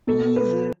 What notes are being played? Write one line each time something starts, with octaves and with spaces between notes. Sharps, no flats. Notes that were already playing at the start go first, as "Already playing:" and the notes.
B2 A4
B4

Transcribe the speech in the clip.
diese